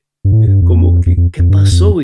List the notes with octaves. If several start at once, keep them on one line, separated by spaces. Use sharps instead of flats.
G2
A2
G2
F2
F2
F2
F2
G2
F2